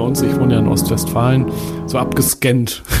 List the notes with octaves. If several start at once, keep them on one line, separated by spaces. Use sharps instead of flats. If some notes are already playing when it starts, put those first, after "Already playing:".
Already playing: E2 D3 F#3 C#4 G#4
E2 D3 F#3 C#4 G#4
A2 E3 G#3
A2 E3 G#3
E2 C#3 G#3 B3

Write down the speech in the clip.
uns, ich wohne ja in Ostwestfalen, so abgescannt